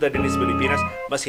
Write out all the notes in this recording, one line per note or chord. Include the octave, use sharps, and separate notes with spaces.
F2 B2 G#3 C#4 G#4 A4
D#5 B5
C5 F5